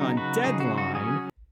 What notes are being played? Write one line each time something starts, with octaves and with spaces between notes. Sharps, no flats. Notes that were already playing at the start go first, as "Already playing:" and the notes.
Already playing: C#3 F#3 D#4
F#4 B4
C#3 F#3 D#4 G#4
F#4
F#4
F#3 C#4 G#4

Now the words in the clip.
on Deadline,